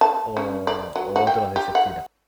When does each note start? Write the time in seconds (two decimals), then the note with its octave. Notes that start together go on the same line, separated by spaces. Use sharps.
0.01 A5
0.37 C#4
0.67 D5
0.96 F#3
1.16 F#4
1.27 G5
1.56 G4
1.75 F#5